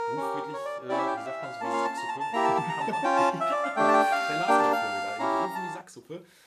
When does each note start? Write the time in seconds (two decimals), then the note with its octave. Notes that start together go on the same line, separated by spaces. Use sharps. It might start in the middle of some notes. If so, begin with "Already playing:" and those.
Already playing: A#4
0.17 C#4 G4
0.53 C#5
0.65 D5
0.89 C#4 E4 G4 D5
0.98 E5
1.07 G5
1.17 F5
1.26 E5
1.42 F5
1.61 A#3 C#4 F4 A5
1.73 F5
1.85 A5
1.97 A#5
2.08 A5
2.20 A5
2.33 A#3 E4 G4 A#5
2.44 A5
2.56 A5
2.69 A#5
2.81 A5
2.92 A5
3.04 C#4 F4 G5
3.16 A5
3.40 E5
3.52 D5
3.64 F5
3.76 A3 D4 G4 G5
3.88 A5
3.94 G5
4.12 F5
4.48 A#3 D4 G4 G5
4.59 A5
4.72 F5
5.19 C#4 E4 G4 A#5
5.55 A5